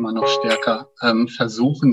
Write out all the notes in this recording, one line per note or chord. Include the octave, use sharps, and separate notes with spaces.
G#4 C#5 G#5 C#6